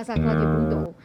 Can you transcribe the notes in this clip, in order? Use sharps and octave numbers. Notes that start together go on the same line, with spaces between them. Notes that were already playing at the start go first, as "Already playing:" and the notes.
D#2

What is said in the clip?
základe bludov